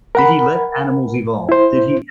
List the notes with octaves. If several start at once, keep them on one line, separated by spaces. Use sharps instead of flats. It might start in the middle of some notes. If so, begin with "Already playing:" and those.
A#4 F#5 B5
E4 C5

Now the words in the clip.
Did he let animals evolve? Did he?